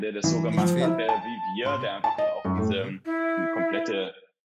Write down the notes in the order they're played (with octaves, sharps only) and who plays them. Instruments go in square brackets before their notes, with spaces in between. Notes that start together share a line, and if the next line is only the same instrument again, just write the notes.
[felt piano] E3
F3
E4
A5
C6
A5
D#5
F#2
A2
[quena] E4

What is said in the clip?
der das so gemacht hat, der wie wir, mhm. der einfach auch diese, mhm. die komplette,